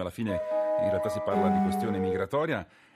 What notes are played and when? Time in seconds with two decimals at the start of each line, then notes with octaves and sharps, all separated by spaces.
0.28 B4 D#5
0.50 D#4 G#5
0.99 B5 D6
1.31 G2 G3 G#4 F#5
1.82 A#4 F#5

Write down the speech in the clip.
alla fine in realtà si parla di questione migratoria,